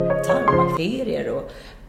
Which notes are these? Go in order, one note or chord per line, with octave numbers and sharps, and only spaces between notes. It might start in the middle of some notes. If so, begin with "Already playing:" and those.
Already playing: C#3 F3 D#5
C#5
C#5
C#3 F3 C6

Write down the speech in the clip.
tarmbakterier och